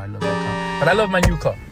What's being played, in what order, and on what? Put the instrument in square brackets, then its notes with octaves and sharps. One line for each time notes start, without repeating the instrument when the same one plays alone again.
[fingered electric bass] F3 C#4 [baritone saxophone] G3 [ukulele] G#4 D5 [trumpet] A#5